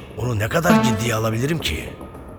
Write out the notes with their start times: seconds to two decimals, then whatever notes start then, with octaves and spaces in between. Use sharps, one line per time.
0.70 A3